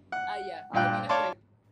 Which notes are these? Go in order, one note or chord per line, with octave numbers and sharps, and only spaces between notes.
F#5
G2 A#2 F4 G5 F#6
C#5 D5 F5 A5 C6 D6